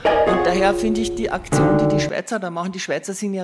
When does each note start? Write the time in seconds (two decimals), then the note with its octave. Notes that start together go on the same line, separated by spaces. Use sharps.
0.05 A#4 D5 D#5 G#5
0.26 F4 G#4 C#5 F#5
1.52 D2 D3 D#3